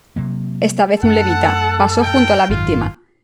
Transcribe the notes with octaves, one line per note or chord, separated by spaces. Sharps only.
C3 F#3 A#3
F#2 A3 D4 A4 F#5
A#4 G5
G#1 F#2 D#3 F4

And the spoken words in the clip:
esta vez un levita, pasó junto a la víctima,